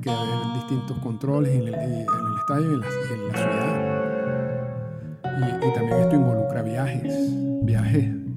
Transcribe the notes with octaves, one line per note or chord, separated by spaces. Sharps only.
A#3
B4
E5
D#6
B4
A2 F3 G3 A3 C#4 F#4 C5 C#5
F#4
F#4
A#4
F3 F#4 C#5 F5
C#4
A2 G#3